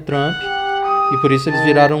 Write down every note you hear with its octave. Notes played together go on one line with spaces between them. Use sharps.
F#5
G4
D#6
D#3 A5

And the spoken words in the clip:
Trump. E por isso eles viraram